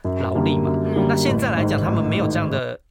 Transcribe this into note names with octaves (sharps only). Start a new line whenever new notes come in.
F#2
D3 G3 A#3
F#2
D3 G3 A#3
A1
G#2 D#3
A1
G#2 D#3